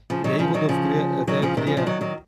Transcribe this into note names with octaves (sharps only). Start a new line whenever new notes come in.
C#3 F3
D#3 F#3
C#3 F3
D#3 F#3
C#3 F3
D#3 F#3
C#3 F3
C3 D#3
C#3 F3
C#3 F3
D#3 F#3
D#3 F#3